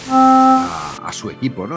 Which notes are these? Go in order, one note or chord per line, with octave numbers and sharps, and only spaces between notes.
C4